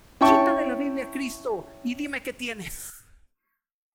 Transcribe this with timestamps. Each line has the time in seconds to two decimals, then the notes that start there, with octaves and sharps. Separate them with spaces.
0.21 C#4 E4 G5 A5 C#6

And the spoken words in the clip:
quita de la Biblia Cristo y dime qué tienes.